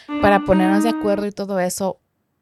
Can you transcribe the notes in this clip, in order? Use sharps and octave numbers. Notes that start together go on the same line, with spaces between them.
D4
D#4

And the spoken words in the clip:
para ponernos de acuerdo y todo eso.